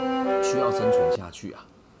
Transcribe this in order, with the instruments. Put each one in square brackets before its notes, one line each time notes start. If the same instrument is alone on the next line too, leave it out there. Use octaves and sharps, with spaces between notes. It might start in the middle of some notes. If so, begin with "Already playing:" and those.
Already playing: [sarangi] C4 [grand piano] B4 C5
[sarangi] G3
[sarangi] F#3 [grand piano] B4